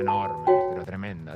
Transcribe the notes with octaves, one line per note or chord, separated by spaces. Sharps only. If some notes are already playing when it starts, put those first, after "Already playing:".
Already playing: F#4 B4
A5
F#4 C#5 G5